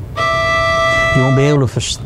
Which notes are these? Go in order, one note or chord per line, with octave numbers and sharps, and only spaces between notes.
E5 D6